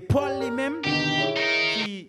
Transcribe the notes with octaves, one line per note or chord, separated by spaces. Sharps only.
G4 C#5 D5
A#4
D2 B2 D#3 G4
E4 G#4 C#5
D#4 A#4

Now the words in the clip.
Paul lui-même, qui